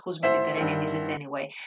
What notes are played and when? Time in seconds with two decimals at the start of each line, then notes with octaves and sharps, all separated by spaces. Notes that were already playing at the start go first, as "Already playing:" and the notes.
0.23 A1 C5 E5
0.57 G2 D#3